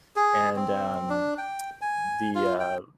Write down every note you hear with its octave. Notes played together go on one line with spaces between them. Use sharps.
G#4
C4
D4
G5
G#5
F4
G5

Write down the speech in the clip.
and um, the uh,